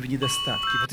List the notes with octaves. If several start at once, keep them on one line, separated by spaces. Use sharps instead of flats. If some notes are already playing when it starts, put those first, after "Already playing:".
C#6 F#7
E6 G6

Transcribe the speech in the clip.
в недостатке. Вот